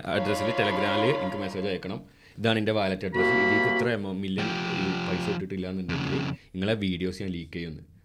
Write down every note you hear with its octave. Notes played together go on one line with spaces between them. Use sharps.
D4 D#4 F4 C#5 F5 B5
C2 A#3 F#4 B5
F3 G4
F2 C#3